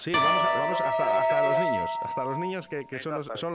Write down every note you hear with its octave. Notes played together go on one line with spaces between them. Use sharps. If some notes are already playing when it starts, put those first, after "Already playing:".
D5 E5 A#5